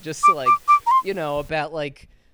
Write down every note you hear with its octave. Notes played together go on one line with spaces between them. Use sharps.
D6
D6
D6
A#5
C6